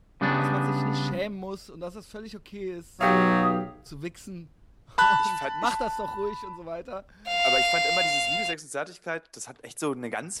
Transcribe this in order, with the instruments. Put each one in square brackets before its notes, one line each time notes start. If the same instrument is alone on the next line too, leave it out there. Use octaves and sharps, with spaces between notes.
[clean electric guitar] C#3 G3 B3 D4
[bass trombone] B1 [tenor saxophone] F#3 [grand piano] G4 F5 [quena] D#6
[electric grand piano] A5 B5 F#6
[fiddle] F5